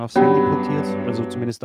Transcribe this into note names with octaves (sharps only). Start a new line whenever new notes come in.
G2 F#3 B3 C#4 D4 G4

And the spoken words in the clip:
aufs Handy portiert, also zumindest